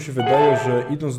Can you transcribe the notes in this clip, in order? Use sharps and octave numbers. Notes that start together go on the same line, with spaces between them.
F#5
G#4
A5
E5
G4